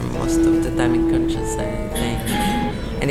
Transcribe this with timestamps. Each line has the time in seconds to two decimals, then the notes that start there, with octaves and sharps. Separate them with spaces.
0.14 E3
0.53 E3
1.35 A4
1.59 G#3
1.91 D#3
2.31 G#4